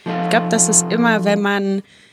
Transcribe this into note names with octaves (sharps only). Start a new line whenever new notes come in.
F3 A3 D#4 F4